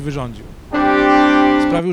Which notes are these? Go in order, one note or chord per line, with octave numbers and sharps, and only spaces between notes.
G3 C4 D4 F4 G4